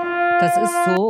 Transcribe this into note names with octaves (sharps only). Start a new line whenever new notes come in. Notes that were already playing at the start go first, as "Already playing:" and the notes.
Already playing: F4
F4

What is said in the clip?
Das ist so.